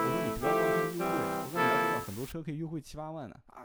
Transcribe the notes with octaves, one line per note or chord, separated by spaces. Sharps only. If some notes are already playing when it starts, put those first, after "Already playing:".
Already playing: C3 E3 A3 E4
F3 A3 E4 G4
E3 G3 C4
C3 F3 A#3 E4 A4